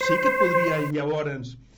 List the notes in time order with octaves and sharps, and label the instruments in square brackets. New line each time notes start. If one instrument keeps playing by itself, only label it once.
[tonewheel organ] C5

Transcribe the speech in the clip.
sí que podria llavors